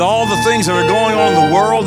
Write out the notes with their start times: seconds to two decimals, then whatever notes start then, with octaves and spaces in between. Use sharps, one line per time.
0.20 A5
0.69 A5
1.18 G5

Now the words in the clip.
all the things that are going on in the world,